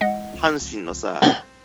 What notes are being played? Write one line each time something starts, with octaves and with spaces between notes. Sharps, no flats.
G#3 D#5 F#5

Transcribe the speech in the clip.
阪神のさ、